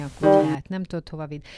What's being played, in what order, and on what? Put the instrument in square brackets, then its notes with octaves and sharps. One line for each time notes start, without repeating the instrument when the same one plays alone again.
[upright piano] D#3 [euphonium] G3